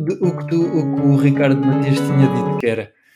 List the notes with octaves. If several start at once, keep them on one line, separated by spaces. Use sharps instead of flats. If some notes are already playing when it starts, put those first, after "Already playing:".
D3
G#3 C#4
D3
G#3 C#4
G#4
D3 A4
A4
B3 B4
F#3 B3 D4
G#4 G#5
D3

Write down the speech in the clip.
o que, tu, o que o Ricardo Matias tinha dito, que era